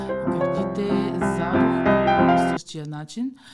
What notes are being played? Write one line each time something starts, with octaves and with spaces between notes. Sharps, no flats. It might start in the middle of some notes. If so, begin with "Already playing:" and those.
Already playing: C2
C5
C3 F3
C#5
C2
C3 F3
C2
C3 F3
C2 D#5
G5
C3 F3
F5